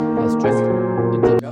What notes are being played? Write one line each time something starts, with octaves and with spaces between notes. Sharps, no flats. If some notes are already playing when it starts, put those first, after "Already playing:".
Already playing: D#3 A#3
A#3
A#2 G#4 C5
F#3
A#2
A#3 F#4 A#4